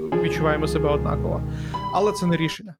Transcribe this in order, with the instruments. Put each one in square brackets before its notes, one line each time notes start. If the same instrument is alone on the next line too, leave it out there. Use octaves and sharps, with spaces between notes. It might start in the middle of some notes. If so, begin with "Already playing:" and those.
[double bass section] C#2 B2 D#3 [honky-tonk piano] F3 G#4
[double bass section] G3 [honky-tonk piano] B5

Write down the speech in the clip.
відчуваємо себе однаково. Але це не рішення.